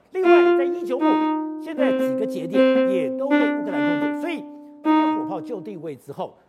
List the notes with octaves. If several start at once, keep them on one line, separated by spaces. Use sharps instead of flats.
F4
D#4
C4
C4
D4
D4
D#4